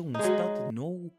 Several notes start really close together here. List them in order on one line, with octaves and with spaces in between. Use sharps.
D#4 G#3 F#3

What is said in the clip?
un stat nou